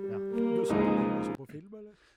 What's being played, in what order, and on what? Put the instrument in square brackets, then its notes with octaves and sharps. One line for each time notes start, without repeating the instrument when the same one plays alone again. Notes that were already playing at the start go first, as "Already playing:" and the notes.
Already playing: [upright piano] G3
[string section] A#3
[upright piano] C#2 C#3 F3 A#3 D#4 [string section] G#3